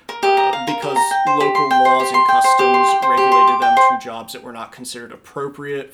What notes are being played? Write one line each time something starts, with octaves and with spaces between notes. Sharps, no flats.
A#4
G4
A#5
F5
A#4
G4
A#5
G5
C5
G4
C6
G5
C5
G4
C6
G5
C5
G4
C6
G5
C5
G4
C6
D6
G5
C5